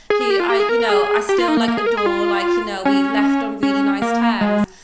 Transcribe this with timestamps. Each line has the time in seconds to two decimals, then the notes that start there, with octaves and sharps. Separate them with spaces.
0.10 G#4
0.21 G#4
0.30 G4
0.40 F4
0.50 G4
0.60 G#4
0.69 A#4
0.80 A#4
0.89 G#4
1.29 G4
1.38 F4
1.48 D#4
1.57 A#3
1.68 A#3
1.77 G#4
1.86 A#4
1.97 G#4
2.06 F4
2.85 C#4
3.63 C#4
4.02 A#3
4.41 G#3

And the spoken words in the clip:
who I you know I still like adore. Like you know we left on really nice terms